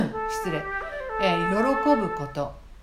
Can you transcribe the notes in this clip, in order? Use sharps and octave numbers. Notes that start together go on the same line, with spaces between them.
A4
G4
E5
D5
C5
A4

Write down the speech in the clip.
失礼え喜ぶこと